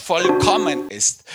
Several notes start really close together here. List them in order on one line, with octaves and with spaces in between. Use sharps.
C5 F#4 D4